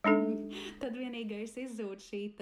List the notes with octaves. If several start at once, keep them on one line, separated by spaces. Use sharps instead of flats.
G#3 D4 D#4 A4